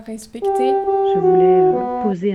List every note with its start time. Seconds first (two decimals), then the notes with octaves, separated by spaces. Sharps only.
0.42 G4
0.84 G4
1.22 F#4
1.73 B3